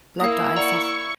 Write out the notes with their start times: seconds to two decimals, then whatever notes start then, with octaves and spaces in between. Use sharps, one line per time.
0.20 A#3 E4 F5 D#6
0.56 D5 F#5 A#5 C#6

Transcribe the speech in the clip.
Bleibt da einfach,